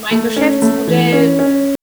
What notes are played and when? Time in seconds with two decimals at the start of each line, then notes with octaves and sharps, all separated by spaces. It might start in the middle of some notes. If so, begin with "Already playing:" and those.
0.11 A3
0.36 C#4
0.62 A3
0.88 E3
1.12 C#4
1.39 C#4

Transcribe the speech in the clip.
meinem Geschäftsmodell